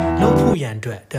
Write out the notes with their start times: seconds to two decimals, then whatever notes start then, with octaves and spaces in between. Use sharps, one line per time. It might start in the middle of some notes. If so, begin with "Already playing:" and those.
Already playing: E2 E5
0.20 D3 G3 B3 F#5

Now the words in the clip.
လှုပ်ဖို့ရန်အတွက်